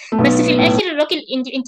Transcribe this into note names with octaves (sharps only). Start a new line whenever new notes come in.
A3
B1 B3
B3
A2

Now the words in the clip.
بس في الآخر الراجل أنت